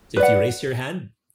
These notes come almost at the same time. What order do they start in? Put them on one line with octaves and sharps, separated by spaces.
B4 D5 F#5